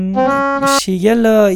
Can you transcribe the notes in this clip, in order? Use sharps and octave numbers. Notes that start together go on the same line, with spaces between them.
C4
C#4
C#4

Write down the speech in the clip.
și el